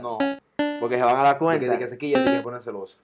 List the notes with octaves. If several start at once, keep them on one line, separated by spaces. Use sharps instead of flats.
C#4
D4
C4
C#4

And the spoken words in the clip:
No. Porque se van a dar De cuenta. que, de que se quillan, de que se ponen celosos.